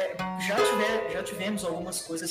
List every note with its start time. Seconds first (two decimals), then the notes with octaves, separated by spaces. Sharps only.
0.19 F#3
0.58 G#4 A4 B4 C5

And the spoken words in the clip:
É, já, tiver, já tivemos algumas coisas